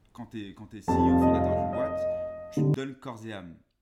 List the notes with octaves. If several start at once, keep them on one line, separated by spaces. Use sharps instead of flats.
F1 F2 C3 G3 A5
F5
D#5
F5
D#5
D3 G3